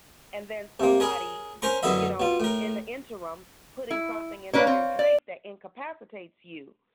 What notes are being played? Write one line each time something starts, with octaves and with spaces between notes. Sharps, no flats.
C3 A#3
G#4 A#4 C#5
C#4 A#4 C5 A#5 C#6
F#2 B2 D3 E4 D#5 E5
B2 F4
A2 A#4
E4
A#3 D4 B4 C#5 F5
C4
D5